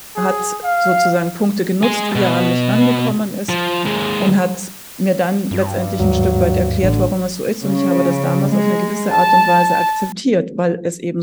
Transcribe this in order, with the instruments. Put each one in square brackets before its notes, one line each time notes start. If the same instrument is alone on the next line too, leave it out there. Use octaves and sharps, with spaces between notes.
[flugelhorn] G#4
F5
[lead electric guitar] G#3 G#5
B2
F3
D#2 G#3
[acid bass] G2
[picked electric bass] D#2 G#2 [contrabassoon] F#3
[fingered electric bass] A1 [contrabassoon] D3
[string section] C#3
G#3
A5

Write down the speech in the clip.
hat sozusagen Punkte genutzt, wie er an mich rangekommen ist und hat mir dann letztendlich ein Stück weit erklärt, warum es so ist. Und ich habe das damals auf eine gewisse Art und Weise akzeptiert, weil es eben